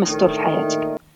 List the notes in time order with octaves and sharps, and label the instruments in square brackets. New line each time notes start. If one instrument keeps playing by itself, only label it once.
[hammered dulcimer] A2 A3 D4 [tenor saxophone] D#3
[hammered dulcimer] A#2 A3 D#4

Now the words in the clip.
مستور في حياتك.